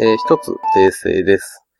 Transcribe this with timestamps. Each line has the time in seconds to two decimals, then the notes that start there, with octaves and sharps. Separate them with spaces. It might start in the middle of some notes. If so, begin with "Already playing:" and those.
0.06 B5
0.25 D5
0.63 A5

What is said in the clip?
えー一つ訂正です。